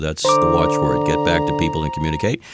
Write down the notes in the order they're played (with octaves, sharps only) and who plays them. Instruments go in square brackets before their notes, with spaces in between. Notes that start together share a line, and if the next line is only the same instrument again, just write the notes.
[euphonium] D3 [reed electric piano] C5 D6 [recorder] A#5